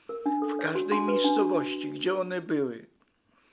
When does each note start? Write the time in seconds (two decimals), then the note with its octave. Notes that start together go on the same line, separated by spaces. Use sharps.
0.09 A#4
0.26 D4
0.42 A4
0.59 C#5
0.75 F#4
0.92 D4 C6
1.08 B4
1.24 D4
1.41 F#4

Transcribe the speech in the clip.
w każdej miejscowości, gdzie one były